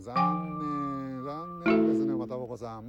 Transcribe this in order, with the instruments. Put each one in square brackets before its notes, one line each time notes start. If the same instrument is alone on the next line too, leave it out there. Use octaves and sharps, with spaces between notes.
[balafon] F3 G5 G#5 [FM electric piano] D6
[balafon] A3 F#4 A4 [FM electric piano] E4